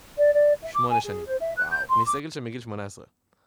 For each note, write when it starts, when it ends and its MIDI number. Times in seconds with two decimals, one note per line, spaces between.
0.18 0.34 74
0.34 0.52 74
0.62 0.71 76
0.75 0.86 86
0.90 0.99 80
1.04 1.23 68
1.26 1.36 72
1.41 1.52 76
1.57 1.66 90
1.71 1.82 91
1.89 2.01 84
2.06 2.17 86